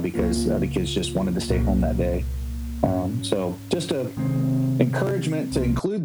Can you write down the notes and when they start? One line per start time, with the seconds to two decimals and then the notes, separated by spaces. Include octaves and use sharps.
0.14 C#2 C#3 F#3 A#3 F4
1.49 C2 A#2 F#3 A#3
2.83 G#2 F#3 C#4
4.17 C3 D#3 G#3 C4
5.52 C2 C3 F3 A#3